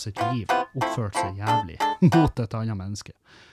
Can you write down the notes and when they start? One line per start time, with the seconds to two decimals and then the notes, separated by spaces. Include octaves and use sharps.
0.17 C3 E3 B3 F4
0.49 C3 E3 B3 F4
0.81 F3 A3 C4 E4
1.15 F3 A3 C4 E4
1.47 G#3 D4 A4
1.80 G#3 D4 A4
2.12 C3 E3 B3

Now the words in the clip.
sitt liv oppført seg jævlig mot et annet menneske.